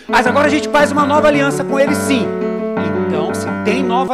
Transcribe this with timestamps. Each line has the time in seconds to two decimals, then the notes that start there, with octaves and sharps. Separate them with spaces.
0.09 A3
0.26 G2
0.44 A3
0.62 A3
0.80 G2
0.98 G2
1.15 A3
1.33 D3
1.52 F#3
1.69 A3
1.87 G2
2.06 A3
2.23 F#3
2.41 A3
2.59 A3
2.77 G2
2.95 F#3
3.13 A3
3.30 G2
3.47 G2
3.66 F#3
3.83 F#3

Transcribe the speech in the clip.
Mas agora a gente faz uma nova aliança com ele sim. Então, se tem nova